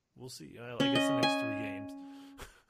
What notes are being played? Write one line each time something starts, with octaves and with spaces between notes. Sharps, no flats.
C#4
D#5
G#5